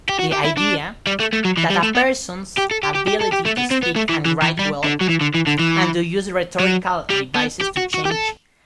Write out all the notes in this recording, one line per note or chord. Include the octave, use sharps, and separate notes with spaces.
G4
F#4
G4
E4
D4
G3
A3
A3
F#3
E3
G3
A3
B3
G4
A4
G4
G4
G4
A4
G4
A3
B3
C4
B3
A3
E3
E3
E3
G3
D3
F#3
E3
D3
E3
D3
E3
F#3
G3
B3
G4
F#4
F#4
G4
A4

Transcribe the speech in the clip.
the idea that a person's ability to speak and write well and to use rhetorical devices to change